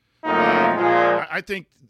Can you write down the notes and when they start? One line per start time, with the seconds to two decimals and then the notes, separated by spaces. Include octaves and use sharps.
0.25 F#2 F3 A3 A#3 C4 D#4
0.76 A#2 F3 G#3